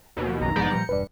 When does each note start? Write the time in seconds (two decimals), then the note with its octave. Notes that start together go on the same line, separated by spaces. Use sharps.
0.17 D#2 B2
0.42 B1 F#2 A#5
0.56 F1 G#2 F3 G#3 B3 D5 G6
0.71 A#2 F3 G3 C#7
0.89 E1 G2 B4 D5